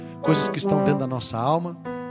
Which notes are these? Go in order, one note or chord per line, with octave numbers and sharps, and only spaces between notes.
G3 G#3 B3 C#5
G3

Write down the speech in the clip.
coisas que estão dentro da nossa alma,